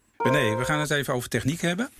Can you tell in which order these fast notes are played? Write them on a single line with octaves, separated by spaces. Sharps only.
A#4 C5 E5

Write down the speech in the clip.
Nee, we gaan het even over techniek hebben.